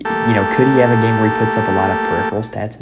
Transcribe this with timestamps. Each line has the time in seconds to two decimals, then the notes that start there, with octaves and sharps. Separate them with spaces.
0.05 A3 A#3 G4 A4